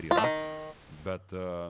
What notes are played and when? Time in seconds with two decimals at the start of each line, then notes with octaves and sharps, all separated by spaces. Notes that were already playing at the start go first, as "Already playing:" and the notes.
0.11 F4
0.17 A3
0.24 D#3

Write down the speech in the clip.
ir yra. Bet, e,